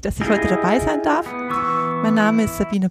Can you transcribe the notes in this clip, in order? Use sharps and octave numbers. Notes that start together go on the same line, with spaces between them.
E4 F4 G4 G#4 D#5
B3
E3 B3 C#6 E6
E4